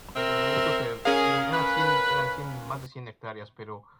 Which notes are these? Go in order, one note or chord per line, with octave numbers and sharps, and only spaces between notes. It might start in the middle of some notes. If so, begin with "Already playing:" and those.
C4 A#4 E5
C#4 G#4 A#4 F5
B4